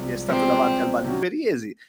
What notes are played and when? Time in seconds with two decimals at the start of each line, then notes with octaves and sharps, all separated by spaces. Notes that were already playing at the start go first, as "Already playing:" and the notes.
Already playing: C2 C3 F3 G#3
0.28 C2 C3 F3 G#3 C4
1.04 C3 D#3 F#3 C#4 F#4